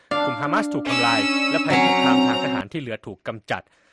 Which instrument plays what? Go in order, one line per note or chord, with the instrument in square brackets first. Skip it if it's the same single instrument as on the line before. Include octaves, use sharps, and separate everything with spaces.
[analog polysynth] D4 [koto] F5
[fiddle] C#4 E6
[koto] F#3 C#4 [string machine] C4 [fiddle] A#5